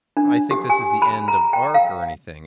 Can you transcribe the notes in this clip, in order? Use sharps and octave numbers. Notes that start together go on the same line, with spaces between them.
D4
G4
G#5
B5
A#5
G5
F5